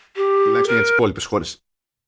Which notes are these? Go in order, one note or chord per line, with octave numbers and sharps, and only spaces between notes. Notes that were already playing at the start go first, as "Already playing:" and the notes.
G4
A#4